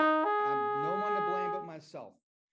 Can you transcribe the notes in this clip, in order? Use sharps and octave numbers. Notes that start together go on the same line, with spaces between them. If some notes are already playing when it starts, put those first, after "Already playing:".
Already playing: D#4
G#4